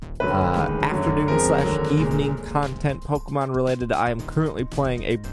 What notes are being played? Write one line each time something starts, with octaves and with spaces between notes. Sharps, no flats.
F#2 D3 F#3 B4
D#2 D#3 G#3
F#2 D3 F#3
F2 F3 G#3 A#4
D#2 D3 F#3
A#2 G#3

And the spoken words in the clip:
uh, afternoon slash evening content Pokemon related, I am currently playing a